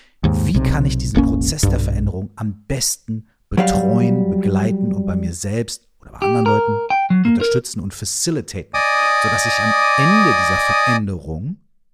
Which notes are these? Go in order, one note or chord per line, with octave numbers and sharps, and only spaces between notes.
D#2 G#2
B1 C3
E1 A1 A#3 C#4
B1 G2
F#3 G3 F5
G4
A#4
G5
F#3
A#3
A#4
D5 D#5 G#5 D6 D#6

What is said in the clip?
wie kann ich diesen Prozess der Veränderung am besten betreuen, begleiten und bei mir selbst oder bei anderen Leuten unterstützen und facilitaten, sodass ich am Ende dieser Veränderung